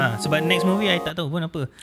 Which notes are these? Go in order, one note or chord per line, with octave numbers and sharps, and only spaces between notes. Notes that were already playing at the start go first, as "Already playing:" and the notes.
Already playing: F#4 G#4
G#3
A#2 A#4
G#3
C5
A#2 C#5
D#5
G#3
C#3 D#5